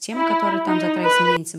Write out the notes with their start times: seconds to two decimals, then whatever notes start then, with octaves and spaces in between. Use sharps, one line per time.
0.14 E4
0.67 D#4
1.04 B4